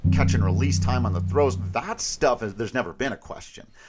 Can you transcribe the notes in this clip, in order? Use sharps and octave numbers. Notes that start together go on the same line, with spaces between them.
F#2 D#3 F#3 C4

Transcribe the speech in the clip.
catch and release time on the throws, that stuff is there's never been a question.